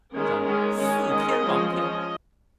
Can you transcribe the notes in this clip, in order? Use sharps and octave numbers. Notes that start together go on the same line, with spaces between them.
D#3 G#3 C#4 A#4
D#3 G#3 C#4
D#3 G#3 C#4 C#5
D#3 G#3 C#4 D#5
F3 G#3 C#4
F3 C#4 D#5